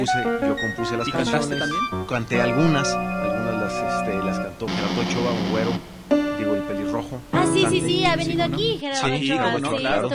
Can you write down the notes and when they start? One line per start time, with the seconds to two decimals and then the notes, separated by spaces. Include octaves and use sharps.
0.08 F#5
0.25 A#3
0.42 C#4
0.57 A#6
0.78 F4
1.00 E6
1.15 E3
1.27 A#3
1.51 G6
1.71 D6
1.92 F#2
2.32 B1 F#3 D5 F5 D#7
4.68 F#2 F3
6.11 D4
7.33 E2 C#3 E3 E4